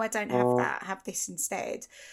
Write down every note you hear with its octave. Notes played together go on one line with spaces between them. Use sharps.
B2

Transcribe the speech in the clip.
I don't have that. Have this instead.